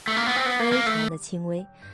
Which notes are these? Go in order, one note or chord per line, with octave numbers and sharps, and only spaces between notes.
A3
A#3
B3
C4
B3
A#3
A#3
A3